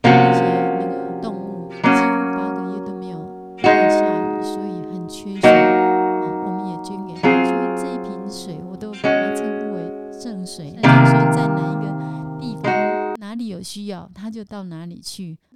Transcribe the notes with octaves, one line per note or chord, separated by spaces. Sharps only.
C3 F3 A#3 C#4 F#4
F#3 A#3 C#4 F#4
G#3 D#4 F#4
F#3 A#3 D#4 F#4
F#3 C4 F4 G#4
G#3 C#4 F#4
C3 D#3 A#3
G#3 D#4 F#4